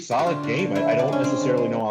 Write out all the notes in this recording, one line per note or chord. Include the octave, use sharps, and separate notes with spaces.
G4
F#4
D3 F4
D3
D3
F3 E4
D3
D4
G#3 C#4
G#3 C4
D3
G#3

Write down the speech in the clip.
solid game. I, I don't necessarily know